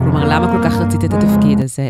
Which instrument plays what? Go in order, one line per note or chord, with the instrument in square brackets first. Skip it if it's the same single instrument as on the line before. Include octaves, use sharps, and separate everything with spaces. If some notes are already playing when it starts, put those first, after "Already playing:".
Already playing: [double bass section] F2 C3
A#3
G2
F2 C#3 G#3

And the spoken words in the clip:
כלומר, למה כל כך רצית את התפקיד הזה?